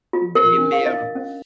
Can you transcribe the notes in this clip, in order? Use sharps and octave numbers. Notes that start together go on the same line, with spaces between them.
F4
A#4
D4
F5
D#5
C#4